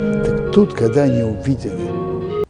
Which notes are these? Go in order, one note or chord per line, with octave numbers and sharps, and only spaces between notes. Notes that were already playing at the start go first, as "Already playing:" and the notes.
Already playing: F#1 F#2 D#3 G#3 A#4
F#1 F#2 C#3 F#4
F#4
G#4
A#4
C5
F#1 F2 C#3 F#3 A#3 C#5
G#1 F#2 F3 A#3 A#4
F4
F#4
F#4
G#4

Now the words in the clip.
Так тут, когда они увидели,